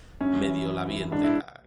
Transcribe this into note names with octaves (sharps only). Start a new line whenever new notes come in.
F#2 C#4
E3
F#2
E3
G#2 D4
E4